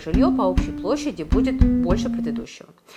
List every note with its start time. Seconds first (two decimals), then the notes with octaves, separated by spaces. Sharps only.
0.14 C4
0.58 D4
1.32 C4
1.61 B3
1.90 A#3